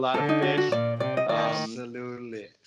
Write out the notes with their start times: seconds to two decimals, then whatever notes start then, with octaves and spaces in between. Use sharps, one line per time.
0.14 D3 A4
0.29 D#4
0.42 F#4
0.57 F#4
0.72 A#2 D5
1.00 C3 D5
1.17 D#5
1.29 D#3 D5